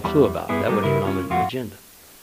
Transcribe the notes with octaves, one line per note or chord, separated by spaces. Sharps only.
E2 G3 E4
G2 B3 E4 G#4
G3 G#3 A#3 D#4 A4
C#3 E4 A#4
C#4 F4
F2 F4 F#4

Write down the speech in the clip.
clue about. That wasn't even on the agenda.